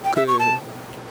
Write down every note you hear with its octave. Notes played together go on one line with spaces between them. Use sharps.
G5
E5
C#6
A5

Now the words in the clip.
그